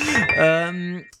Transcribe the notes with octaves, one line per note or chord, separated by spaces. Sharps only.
E7
C7
A#6
A6
D7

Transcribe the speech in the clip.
Euh,